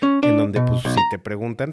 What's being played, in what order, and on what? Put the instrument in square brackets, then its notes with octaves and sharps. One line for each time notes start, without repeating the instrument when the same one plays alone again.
[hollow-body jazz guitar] C#4
D4
B2
B1
A#5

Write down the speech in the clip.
en donde pues si te preguntan,